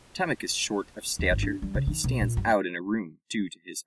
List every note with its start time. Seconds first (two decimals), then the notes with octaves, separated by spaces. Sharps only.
1.19 D#2
1.31 G#1
1.43 D4
1.62 G3
1.74 C#3
1.87 D#3
2.04 B1
2.21 A#2
2.37 G2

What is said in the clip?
Temic is short of stature, but he stands out in a room due to his